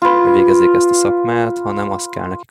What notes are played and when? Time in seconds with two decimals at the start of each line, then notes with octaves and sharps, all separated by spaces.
0.02 F4 B4